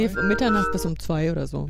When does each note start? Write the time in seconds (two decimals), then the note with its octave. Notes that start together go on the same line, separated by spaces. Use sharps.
0.14 D#4 G4 A#4 F6 G6
0.46 E6 F#6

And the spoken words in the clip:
nee, von Mitternacht bis um zwei oder so.